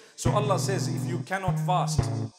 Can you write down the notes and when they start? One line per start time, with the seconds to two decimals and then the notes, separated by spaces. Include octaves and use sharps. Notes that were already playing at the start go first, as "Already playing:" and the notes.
0.25 B2 D3 E3 B3
1.48 D#3
1.98 A2 C#3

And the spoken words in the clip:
So Allah says, if you cannot fast,